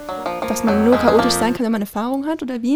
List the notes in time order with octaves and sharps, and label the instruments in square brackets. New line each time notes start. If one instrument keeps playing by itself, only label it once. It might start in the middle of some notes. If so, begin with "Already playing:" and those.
Already playing: [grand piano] D4
[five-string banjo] F#3
[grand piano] A#3
[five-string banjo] F3
[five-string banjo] F3 [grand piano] A#3
[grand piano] F2 [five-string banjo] F#3
[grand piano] F2 [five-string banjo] G#3
[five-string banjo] G#3
[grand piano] F3 [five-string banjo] A#3